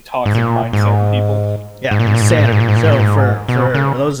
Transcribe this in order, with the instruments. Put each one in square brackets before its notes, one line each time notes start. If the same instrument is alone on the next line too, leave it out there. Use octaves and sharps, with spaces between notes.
[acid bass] G#2
A#2
G#2
G#2
A#2
G#2
A#2
G#2
A#2
G#2
A#2
G#2
A#2
G#2
A#2
G#2
A#2
G#2
B2
C#3